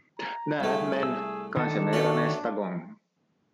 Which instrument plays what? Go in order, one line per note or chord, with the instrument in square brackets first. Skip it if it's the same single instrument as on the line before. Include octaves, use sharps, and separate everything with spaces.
[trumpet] A#5
[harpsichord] C2 A3 [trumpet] G#4
[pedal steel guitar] E6
[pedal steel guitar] D#3 A4 [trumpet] D4
[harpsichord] A3 C#4 F#4